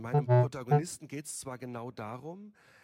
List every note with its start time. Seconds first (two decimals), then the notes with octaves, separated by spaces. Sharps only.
0.13 D3
0.28 B2
0.71 D3